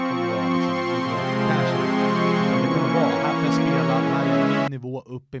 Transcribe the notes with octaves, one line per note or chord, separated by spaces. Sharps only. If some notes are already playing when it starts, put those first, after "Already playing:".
Already playing: F3 C4 C#6
C6
C3 F3 G#3 C4
C#6
E3 A#3 C#4
E3 G#3 C#4 E5
C#5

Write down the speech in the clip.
kommer vara liksom, nu går jag för cashen. Utan det kommer vara, här får jag spela, här är en ny nivå upp i